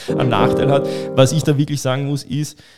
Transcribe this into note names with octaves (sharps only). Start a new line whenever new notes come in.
D#3 G3 C4 G4
D#3 G3 C4 G4